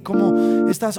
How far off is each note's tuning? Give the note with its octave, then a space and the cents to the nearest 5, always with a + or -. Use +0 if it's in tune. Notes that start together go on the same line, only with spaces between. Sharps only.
A3 +45 D4 +0 F4 -15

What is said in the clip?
como estás